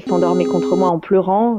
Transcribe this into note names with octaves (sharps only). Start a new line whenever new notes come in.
C4 G#4